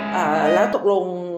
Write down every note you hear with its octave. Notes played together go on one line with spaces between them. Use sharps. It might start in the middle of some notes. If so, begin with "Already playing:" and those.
Already playing: G#3 C#4 E4
D#5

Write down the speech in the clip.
แล้วตกลง